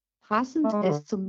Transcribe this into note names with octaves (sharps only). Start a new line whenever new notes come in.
A3
G#3
F#3
D3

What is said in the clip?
passend ist zum